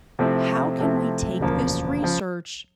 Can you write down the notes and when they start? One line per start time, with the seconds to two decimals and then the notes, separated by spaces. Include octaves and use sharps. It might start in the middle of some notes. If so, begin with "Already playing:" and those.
0.19 C3 F3 A3 C4 E4
0.79 C3 F3 A3 C4 E4
1.40 E1 D2 C#3 F3 A#3
2.03 C#3 F3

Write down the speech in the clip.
how can we take this research